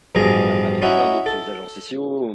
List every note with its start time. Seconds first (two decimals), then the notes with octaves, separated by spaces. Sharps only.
0.15 A1 G2 B2 F3 G#4 A#5
0.82 C#4 D#4 E4 F#4 E5 F#5
1.26 A4